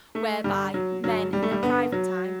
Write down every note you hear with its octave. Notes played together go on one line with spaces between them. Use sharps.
A3
G2 D3 G3
F#3
G2 D3 F#3
G3
A3
G3
G2 D3 B3
F#3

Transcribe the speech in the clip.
whereby men in their private time